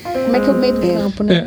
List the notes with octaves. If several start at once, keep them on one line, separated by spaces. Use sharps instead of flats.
F4
C4
G#3